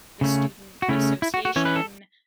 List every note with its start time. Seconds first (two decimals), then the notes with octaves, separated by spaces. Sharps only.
0.21 C#3 A3 C#4
0.82 F#4
0.89 C#3 A3 C#4 E4
1.22 E4
1.34 F#4
1.45 F#4
1.56 E3 C#4 C#5
1.65 B4
1.76 A4